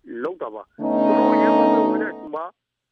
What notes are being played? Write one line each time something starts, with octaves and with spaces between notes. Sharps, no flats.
D3 A3 B3 C#4 D#4